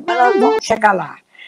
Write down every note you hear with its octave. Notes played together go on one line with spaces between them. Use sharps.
F4
G4
A4